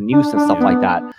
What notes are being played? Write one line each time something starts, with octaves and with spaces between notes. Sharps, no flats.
D4
D4
B3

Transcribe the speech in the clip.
news and stuff Yeah. like that.